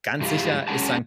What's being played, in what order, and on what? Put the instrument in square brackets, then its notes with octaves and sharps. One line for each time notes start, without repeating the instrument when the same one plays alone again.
[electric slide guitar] G2 F3 G#3 E4 G4 F5
F#2 G#3 C#4 G#4 F#5 A5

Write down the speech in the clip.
Ganz sicher ist St.